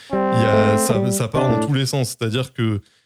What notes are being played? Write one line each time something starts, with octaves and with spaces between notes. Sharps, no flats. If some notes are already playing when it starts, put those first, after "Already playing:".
G3 C4
A3
A3
G3
C3 D4
A2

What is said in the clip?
y a, ça, ça part dans tous les sens. C'est-à-dire que,